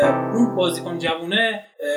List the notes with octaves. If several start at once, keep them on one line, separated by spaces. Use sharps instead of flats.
C3 E3 D#4 E4 G4 A4